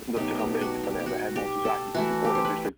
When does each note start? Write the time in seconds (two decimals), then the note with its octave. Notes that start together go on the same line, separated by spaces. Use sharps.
0.16 B2 F#3 A3 D#4 G4
0.39 G4
0.61 F#4
0.84 G4
1.00 G4
1.06 F#4
1.36 G4
1.65 A4
1.95 E3 A3 E4 F#4
2.25 G4
2.35 C5
2.45 B4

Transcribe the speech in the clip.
Omdat ze gewoon weten van ja, we hebben onze zaakjes niet op orde, dus we